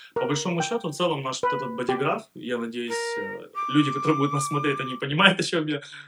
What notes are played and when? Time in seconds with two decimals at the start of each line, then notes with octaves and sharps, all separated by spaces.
0.16 A#4
0.60 G5
1.43 B4
1.89 G4
2.88 A#4
3.55 D6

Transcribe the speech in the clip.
По большому счету, в целом наш вот этот бодиграф, я надеюсь, э, люди, которые будут нас смотреть, они понимают, о чем я.